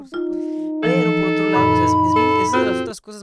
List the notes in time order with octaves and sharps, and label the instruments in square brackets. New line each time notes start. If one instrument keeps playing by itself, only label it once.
[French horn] D#4 [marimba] F4
[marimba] E3 F3 [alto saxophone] A4
[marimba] F#2 A#2 D#3 [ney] B5
[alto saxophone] A4
[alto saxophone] C4 [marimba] F4 F#4 A4